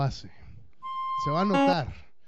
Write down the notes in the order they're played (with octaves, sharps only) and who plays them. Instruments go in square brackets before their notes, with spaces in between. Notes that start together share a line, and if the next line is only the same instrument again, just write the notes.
[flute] C6
[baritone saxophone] C#4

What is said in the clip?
hace. Se va a notar.